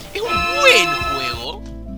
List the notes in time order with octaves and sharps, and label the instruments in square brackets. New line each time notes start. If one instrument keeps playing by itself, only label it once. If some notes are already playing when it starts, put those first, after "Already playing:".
[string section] F4 E6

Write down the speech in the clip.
Es un buen juego,